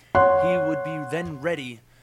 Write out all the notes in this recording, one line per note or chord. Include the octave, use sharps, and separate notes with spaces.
C#5 F#5 C6 F#6